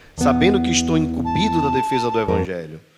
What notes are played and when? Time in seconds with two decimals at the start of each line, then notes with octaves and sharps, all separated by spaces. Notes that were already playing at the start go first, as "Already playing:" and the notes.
0.18 E2 B3
1.25 A5
2.28 F2 A#4